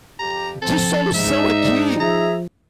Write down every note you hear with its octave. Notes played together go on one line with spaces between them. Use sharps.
F2 G4 A#5
F3 C4 A4
G#2 D#4 E5
D5
F3 G#4 E5 A#5